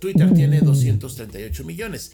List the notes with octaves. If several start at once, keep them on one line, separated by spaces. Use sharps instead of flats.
D3
F#3
E3
C#3
D3
D3
C#3
B2
G#2